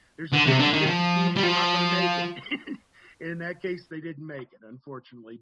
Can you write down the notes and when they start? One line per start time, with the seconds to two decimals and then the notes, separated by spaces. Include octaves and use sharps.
0.32 D3
0.46 C3
0.59 D3
0.73 D#3
0.87 F3
1.36 G3
1.43 F3